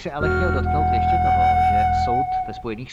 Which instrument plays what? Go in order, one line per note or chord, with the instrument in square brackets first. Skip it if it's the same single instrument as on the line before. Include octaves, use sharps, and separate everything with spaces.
[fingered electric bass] E1 [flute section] F#4 F6
[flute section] F#5